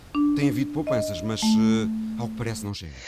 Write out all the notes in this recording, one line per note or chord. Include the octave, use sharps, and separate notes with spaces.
D4
D#5
A3